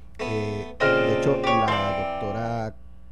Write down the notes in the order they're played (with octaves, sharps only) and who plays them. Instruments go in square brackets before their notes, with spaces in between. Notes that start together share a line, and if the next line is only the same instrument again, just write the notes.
[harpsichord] A3 B3
[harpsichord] A#2 C#3 C4 [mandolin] A4 D#5 F6
[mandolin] G4 C#5
[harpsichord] E3 [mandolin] C4 D5